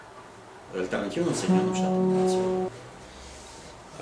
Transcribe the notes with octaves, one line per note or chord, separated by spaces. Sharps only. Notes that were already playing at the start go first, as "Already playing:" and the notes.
F#3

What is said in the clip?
Альтернативного Соединенным Штатам имеется в.